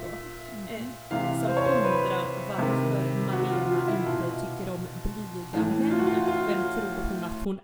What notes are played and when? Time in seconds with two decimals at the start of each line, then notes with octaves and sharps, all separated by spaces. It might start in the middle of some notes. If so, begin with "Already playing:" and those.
Already playing: A#2 E5
1.11 C3 E3 F5
1.48 C5
1.57 C#5
1.66 C5
1.84 B4
2.58 C3 D#3
3.33 F#4
3.51 F4
3.69 F4
3.88 E4
4.06 B2 F4
5.54 A2 E3
5.91 F4
5.99 F#4
6.07 F4
6.28 F4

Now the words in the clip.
då. Mm. Eh, som undrar varför Malena inte tycker om blyga män. Vem tror hon att hon